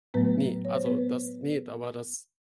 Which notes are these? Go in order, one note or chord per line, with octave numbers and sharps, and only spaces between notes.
A2 F#3 A3 B3 B4
C#5
C5
B3 B4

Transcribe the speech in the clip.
Nee, also das, nee, aber das,